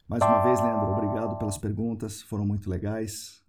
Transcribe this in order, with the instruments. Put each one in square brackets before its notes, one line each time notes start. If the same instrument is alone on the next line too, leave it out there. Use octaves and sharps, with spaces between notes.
[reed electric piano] D5 E5 G5 A5 C6 D6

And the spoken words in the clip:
Mais uma vez, Leandro, obrigado pelas perguntas, foram muito legais.